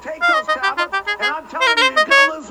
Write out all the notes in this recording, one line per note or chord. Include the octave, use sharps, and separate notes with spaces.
F5
D#5
D#5
G4
F4
G4
G#4
G#4
C5
A#4
A#4
C5
D#5
C#5